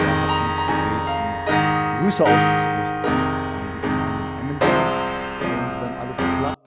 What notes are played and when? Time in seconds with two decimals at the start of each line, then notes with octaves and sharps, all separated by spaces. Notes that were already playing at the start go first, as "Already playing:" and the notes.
Already playing: F2 D#3 G#3
0.29 A#5
0.58 A#5
0.68 F2 D#3 G#3 G#5
1.07 F5
1.46 G#2 D#3 G#3 D#5
2.25 G#2 D#3 G#3
3.04 F2 C3 D#3 G#3 A#4
3.83 F2 C3 D#3 G#3
4.61 C2 C3 F3 G#3 C5
5.40 C2 C3 F3 G#3
6.18 F2 C3 F3 G#3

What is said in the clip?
er hat mich gebeten, Grüße auszurichten an die Gemeinde in Emmendingen. Und wenn alles klappt,